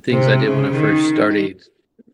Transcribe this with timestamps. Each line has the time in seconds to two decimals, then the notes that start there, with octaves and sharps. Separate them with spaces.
0.11 C3
0.43 C#3
0.74 D#3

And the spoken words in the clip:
things I did when I first started